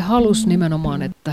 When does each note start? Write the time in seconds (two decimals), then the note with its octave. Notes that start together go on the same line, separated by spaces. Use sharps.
0.18 A3
0.84 G#3
0.88 F#3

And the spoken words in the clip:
halusivat nimenomaan, että